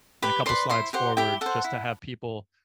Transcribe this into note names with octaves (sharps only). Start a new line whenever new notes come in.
G4 B4 B5
B4 C5 D5 C6
E4 C5 C6
G4 C5 F#5
E4 G4 G5
A4 C5 F#5
E4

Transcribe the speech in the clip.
and a couple slides forward just to have people